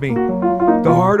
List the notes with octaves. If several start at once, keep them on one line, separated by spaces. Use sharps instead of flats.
A#3
F#4
F#3
F4
F#3
F4
A#3 D#4
B2 F4